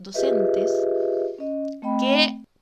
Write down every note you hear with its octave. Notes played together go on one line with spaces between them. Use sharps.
F4 G4 G#4 B4 D#5 E5
C#4 D#5
A3 C4 D#5 G5 B5